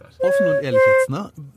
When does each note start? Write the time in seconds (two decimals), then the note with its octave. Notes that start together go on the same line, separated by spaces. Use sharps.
0.20 C5
0.28 C#5
0.72 C5